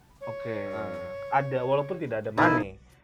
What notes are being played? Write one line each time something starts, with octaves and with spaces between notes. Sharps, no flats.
C#5
B1 D#4 E4 A#4 B4 A6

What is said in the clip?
Oke. Nah, ada walaupun tidak ada Mane